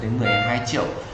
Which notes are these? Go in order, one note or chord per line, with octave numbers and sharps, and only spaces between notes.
F5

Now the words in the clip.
đến 12 triệu